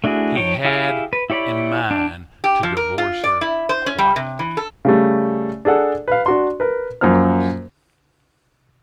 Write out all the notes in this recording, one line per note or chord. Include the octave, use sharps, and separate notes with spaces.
A3 D4 E4 F#4 G#4
F3 D#4 C#5 G5
E4 G4 G#4 F5
B4
E4 G4 C#5 D5 B5
D4
G4
F3
A#4
F4
D5
E4
C5
C#4
G3
C3
E3
A4
C#3 G3 A3
D4 G#4 A4 F#5
B4 F5
D4 F#4 C6
A#4 B4
F#2 F3 A#3 C5 F6